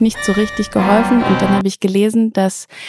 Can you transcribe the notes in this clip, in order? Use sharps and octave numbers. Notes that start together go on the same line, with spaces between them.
D5 A#6
F#3 G3 A#3 B3 F4
B2 D#3 C4 C#4 G4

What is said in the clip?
nicht so richtig geholfen. Und dann habe ich gelesen, dass